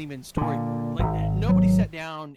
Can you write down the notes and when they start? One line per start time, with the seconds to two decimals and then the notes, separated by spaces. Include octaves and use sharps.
0.37 A#2 D3
0.99 D#1 G#1
1.49 F#3